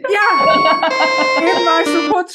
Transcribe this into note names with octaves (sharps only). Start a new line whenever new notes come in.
C#6
C5
A#4
D4